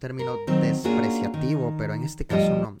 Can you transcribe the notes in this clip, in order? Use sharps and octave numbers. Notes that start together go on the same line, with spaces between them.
A#4
D#3 F#3 C4
A#3 C#4 D4 F4 F#4 G#4
D#3
D2 F3 G3 G4 D#5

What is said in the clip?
término despreciativo, pero en este caso no.